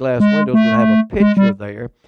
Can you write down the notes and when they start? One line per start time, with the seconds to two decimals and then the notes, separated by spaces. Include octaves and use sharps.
0.20 G#3
0.54 A3
1.20 G#3
1.37 G3